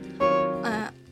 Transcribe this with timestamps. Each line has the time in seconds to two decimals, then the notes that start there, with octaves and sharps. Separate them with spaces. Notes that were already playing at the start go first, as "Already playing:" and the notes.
Already playing: D#3 F#3 C4
0.20 D#3 F#3 C4 F4 C#5